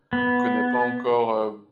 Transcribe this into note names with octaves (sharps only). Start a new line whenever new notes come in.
B3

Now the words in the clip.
connaît pas encore